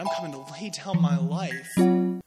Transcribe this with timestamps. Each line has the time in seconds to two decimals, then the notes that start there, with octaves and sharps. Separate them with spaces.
0.05 E5 G5 G#5 B5
0.94 E3 F3
1.51 G#6 A#6 B6
1.77 F#3 C4 F4 C#5 F#5